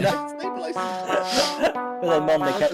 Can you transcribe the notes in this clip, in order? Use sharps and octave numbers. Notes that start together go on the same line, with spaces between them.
D4
B3
F#3
F#3
D4
B3
F#3
F#3